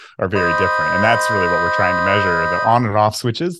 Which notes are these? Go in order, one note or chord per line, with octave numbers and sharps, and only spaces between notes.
C5 D#5 B5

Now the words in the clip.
are very different. And that's really what we're trying to measure the on and off switches.